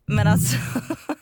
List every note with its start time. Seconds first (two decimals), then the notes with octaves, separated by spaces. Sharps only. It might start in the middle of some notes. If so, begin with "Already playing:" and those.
0.09 C#3
0.16 G#2
0.24 D#3
0.31 F3
0.39 B2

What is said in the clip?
Men alltså